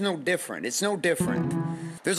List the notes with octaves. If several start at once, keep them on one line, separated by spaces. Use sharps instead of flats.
F3
B3
E3
C#3
E3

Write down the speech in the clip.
no different. It's no different. There's